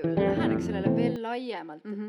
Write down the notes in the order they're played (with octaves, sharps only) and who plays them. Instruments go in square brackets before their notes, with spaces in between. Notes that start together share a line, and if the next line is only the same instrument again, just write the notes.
[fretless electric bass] E3
A1 F2 G3
G1 E2 A2
F2
B2 E3 A3 C4